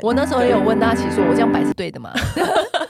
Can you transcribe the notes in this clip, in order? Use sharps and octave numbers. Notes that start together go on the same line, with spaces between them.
F2
D3 G3 B3 D4
F2
D3 G3 B3 D4